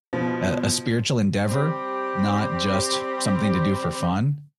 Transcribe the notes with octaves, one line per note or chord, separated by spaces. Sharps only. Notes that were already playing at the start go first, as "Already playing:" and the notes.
B2 F3
G3 C4 G4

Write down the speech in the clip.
a, a spiritual endeavor, not just something to do for fun.